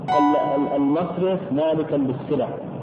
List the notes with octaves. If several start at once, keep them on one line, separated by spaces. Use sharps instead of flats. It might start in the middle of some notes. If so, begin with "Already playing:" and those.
F#5 B5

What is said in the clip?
المصرف مالكا للسلع